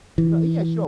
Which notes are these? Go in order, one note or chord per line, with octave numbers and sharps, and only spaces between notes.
E3